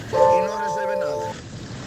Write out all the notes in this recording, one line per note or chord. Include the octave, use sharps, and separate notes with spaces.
A4 C5 D5 A5